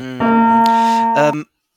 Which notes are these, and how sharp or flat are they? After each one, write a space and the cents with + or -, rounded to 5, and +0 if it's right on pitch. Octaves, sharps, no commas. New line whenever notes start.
A#3 -35